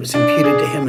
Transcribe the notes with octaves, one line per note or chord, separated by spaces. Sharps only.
D4
G#4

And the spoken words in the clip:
was imputed to him